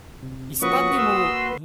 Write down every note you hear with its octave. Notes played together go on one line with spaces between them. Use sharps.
C3
F3 A#3 C#4 F#4 B4 C#6 D#6
A#3 C6 E6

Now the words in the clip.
i spadnie mu